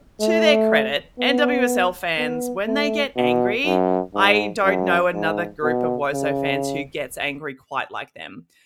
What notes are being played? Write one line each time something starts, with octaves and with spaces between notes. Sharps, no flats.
A3
B3
B3
A3
B2
F#2
G#2
F#2
G#2
B2
C#3